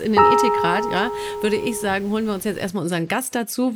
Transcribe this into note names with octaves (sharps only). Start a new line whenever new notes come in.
G#4 A#5 E6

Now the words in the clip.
in den Ethikrat, ja, würde ich sagen, holen wir uns jetzt erstmal unseren Gast dazu,